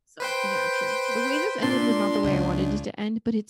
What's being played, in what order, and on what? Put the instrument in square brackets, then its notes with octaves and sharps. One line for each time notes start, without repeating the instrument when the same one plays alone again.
[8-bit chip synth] B4 C5 G5
[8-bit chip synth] A#2 C6 [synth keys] D4
[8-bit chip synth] C#2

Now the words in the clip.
So Yeah, true. The way this ended was not the way I wanted it to end, but it